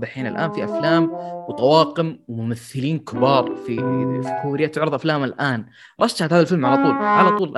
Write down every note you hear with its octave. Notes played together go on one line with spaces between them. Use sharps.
G#3
E4
F3
D4
B3 D4 E4 F#4 B4
G4
C3 B4
E5 F#5 G#5
C#4
G#3